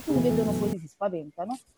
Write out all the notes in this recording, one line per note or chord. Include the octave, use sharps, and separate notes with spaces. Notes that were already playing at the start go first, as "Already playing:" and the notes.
C#3
B2 E3
E3 A3
F#2 B2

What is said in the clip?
ti vedono così si spaventano